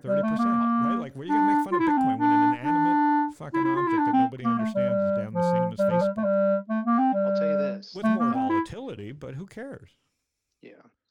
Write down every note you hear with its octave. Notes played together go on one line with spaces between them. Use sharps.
G3
A3
A#3
D4
F4
E4
D4
C4
D4
D4
E4
E4
F4
E4
D4
C4
A#3
A3
G3
G3
F3
G3
F3
G3
A3
G3
A3
A#3
C4
G3
A3
A#3
C4
E4